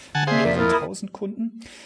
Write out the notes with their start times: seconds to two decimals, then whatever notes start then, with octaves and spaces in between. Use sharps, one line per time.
0.15 D3 F#5 G#5 A5
0.27 A#3 G#4 C5 D5 E5 F5
0.45 F2 A#4 B6
0.57 E4 A#4 D#6 F6 A6
0.73 B5 D#6